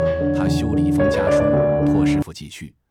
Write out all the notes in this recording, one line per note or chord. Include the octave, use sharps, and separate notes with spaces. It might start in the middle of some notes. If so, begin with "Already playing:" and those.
Already playing: E2 C#5
D3
E2
D3
D2 C#5
B4
D3 D5
D5
D2
D3